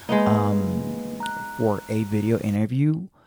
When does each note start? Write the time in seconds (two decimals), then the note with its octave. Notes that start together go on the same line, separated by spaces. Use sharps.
0.09 G#3 A#3 B3 D#4 B4
1.20 A#5 F#6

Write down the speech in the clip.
um, for a video interview